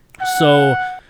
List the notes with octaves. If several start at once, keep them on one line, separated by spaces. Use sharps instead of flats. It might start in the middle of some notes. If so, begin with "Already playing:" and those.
F#5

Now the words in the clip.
So